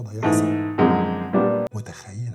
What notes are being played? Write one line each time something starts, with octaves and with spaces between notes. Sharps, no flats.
G#2 E3 A3
F#2 D3 F3 G#3 C4
A#2 G3 B3 D4